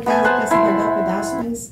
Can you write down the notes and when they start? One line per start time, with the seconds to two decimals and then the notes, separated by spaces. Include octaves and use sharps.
0.06 B3 E5 G#5
0.24 C5 F#5 A5
0.51 E4 A5 C6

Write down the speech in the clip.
casa para guardar o pedaço, mas.